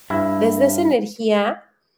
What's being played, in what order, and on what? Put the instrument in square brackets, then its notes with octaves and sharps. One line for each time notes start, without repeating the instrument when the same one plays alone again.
[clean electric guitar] G2 [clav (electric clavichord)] E4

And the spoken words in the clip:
desde esa energía